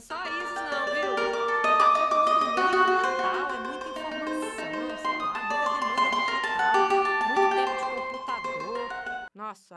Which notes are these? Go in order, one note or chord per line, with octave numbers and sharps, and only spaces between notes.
A#4
D5
A#4
G5
D5
D5
G4
A#4
D6
A4
D#5
D6
D#5
D6
D#5
D#5
F#4
F#4
F#4
C5
F#4
F#4
C5
C5
C5
D#4
D#4
C5
A4
D#4
C5
D#4
C6
D#6
A5
D5
C6
C6
C6
C6
A#4
A5
F#5
G4
G4
A5
A5
G4
G5
C5
C5
C6
C6
C6
C5
C5
A#4
F#5
F#5